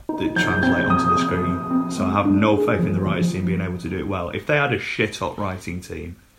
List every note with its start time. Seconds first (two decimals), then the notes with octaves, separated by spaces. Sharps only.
0.09 D#4
0.36 F3 G6
0.63 C4 G6
0.90 F3 D#6
1.17 C4
1.44 F3
1.71 C4
1.98 G#3
2.25 D4
2.52 G#4
2.79 F3
3.07 F3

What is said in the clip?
that translate onto the screen. So I have no faith in the writers team being able to do it well. If they had a shit hot writing team,